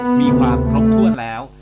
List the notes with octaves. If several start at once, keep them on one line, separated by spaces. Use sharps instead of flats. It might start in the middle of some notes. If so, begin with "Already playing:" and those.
Already playing: B3
D2 C3
A3